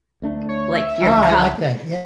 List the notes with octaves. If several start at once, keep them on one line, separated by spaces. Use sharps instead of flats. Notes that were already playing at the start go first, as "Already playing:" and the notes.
D2 A3 D4
C#5
E5
C#2 D3 F3